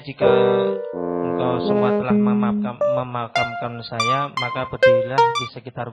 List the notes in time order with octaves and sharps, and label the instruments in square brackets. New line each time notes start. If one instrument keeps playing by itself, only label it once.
[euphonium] G3 [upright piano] A#4 B4 D5
[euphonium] F2
[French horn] G#3
[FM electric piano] G#3
D5
[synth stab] F5
D6
C6
C5
A#4
D6